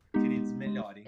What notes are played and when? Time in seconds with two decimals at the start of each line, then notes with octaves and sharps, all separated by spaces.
0.14 G#3 B3 D#4 G4
0.66 G#3